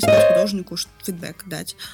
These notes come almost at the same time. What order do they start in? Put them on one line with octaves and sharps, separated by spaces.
F5 D#5 C#5 C5